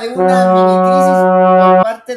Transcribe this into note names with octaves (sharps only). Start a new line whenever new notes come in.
F#3